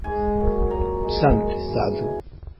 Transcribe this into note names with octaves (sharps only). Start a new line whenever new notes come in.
G#2 G#5
F#3 A#3
A#2 A#5
G#3
F#2
C#3 E3
B2 G#5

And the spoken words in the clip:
sant, sadhu,